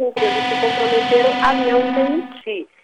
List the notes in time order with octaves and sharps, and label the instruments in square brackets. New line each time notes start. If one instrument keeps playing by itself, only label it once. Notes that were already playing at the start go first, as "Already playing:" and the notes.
[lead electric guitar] B3 C4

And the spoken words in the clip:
empresas se comprometeram a não demitir.